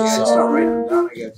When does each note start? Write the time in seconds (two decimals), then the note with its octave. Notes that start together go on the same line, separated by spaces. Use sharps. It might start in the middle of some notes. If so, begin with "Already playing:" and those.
Already playing: A3
0.25 A#3 D5
0.49 D4
0.58 E4
0.90 F4